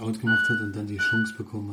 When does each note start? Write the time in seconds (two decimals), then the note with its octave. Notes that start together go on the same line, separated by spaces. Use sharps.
0.27 F#6
0.99 F#6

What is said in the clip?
Out gemacht hat und dann die Chance bekommen